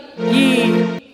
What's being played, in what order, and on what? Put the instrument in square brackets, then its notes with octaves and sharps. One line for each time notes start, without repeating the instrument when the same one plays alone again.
[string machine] F3 A3 A#4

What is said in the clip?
ಈ